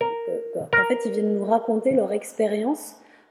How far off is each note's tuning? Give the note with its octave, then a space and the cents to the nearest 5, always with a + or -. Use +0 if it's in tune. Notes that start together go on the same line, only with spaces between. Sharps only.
A#4 -5
A#4 +5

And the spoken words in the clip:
qu'en fait ils viennent nous raconter leur expérience